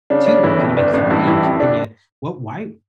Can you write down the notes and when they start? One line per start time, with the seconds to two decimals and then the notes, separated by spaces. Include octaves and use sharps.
0.10 C#3 D4
0.26 C#4 D4
0.43 G1 E3 E4
0.61 F2
0.77 G1 D4
0.93 A1 D4
1.10 G2 E3 E4
1.27 A1 E3 E4
1.43 F2
1.60 D3 D4